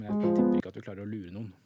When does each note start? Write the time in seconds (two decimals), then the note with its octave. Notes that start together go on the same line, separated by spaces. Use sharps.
0.09 G#3
0.23 F3
0.38 B3